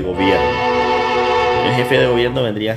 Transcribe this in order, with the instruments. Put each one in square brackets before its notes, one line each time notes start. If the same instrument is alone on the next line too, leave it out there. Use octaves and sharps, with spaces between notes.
[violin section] B3 F#4 A4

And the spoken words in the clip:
gobierno. El jefe de gobierno vendría a